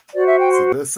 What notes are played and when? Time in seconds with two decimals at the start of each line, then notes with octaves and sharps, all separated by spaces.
0.13 F#4 C5 D5
0.26 E5
0.39 G5
0.53 C6